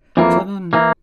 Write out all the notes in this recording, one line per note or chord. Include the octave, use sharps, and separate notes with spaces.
F2 E3 A#3
E3 A#3